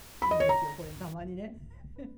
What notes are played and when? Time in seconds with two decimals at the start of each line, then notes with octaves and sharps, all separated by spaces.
0.22 B5
0.31 D#5
0.40 C#5
0.49 A#5